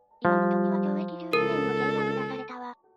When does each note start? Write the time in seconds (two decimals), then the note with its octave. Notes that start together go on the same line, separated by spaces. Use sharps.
0.25 F3 G3
1.33 C#2 A4 A#4